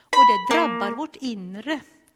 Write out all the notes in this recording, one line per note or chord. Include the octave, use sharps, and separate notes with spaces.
B5
A#3